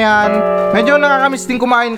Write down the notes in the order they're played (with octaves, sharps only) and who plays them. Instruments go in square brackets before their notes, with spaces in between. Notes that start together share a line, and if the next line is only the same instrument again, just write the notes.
[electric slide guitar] F#3 G#4 E5 [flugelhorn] D5